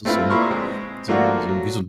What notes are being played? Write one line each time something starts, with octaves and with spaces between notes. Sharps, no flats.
A3 C4 E4 F4 B4
A#2 E4 B4 C6 C#6 F6
G#3 C4
F3 A3 A#3 D4 F4 F#4
F#3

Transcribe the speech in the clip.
ist so ein, so ein, so ein wie so ein